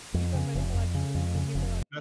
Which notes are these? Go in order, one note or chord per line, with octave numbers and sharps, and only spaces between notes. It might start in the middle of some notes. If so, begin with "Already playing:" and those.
F2
C#3
F1
F2
C#3
F2
C#3
F1